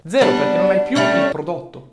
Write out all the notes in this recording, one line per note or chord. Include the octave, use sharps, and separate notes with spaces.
G3 B3 D4
G3 A3 C#4 D4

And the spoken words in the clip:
Zero perché non hai più il prodotto.